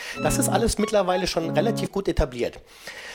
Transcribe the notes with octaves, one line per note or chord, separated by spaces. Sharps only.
B2 G#3 C#4 E6
C#6
G#5
C#3 G#3 C#4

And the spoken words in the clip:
Das ist alles mittlerweile schon relativ gut etabliert.